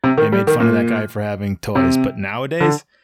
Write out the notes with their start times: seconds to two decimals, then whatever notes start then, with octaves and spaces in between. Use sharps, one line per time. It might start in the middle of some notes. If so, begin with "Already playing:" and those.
0.04 C3
0.18 D#3
0.32 G3
0.47 D#3
0.60 A#2
1.75 C3
2.61 D3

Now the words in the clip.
they made fun of that guy for having toys. But nowadays,